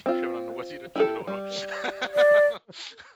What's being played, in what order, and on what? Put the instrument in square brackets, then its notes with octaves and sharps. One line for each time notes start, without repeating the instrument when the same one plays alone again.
[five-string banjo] C4 F4
E4 G4 A4
G3
[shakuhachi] D5